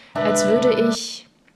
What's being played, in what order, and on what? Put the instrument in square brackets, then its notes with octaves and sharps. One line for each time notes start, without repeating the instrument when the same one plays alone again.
[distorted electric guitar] C2 G#3 [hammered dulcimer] D4 [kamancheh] B4 [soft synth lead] E5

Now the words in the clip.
als würde ich